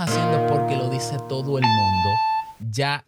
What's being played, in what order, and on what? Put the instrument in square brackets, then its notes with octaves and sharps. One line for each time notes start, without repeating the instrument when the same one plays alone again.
[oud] A#2 D#3
[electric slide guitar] A5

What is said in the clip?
haciendo es porque lo dice todo el mundo, ya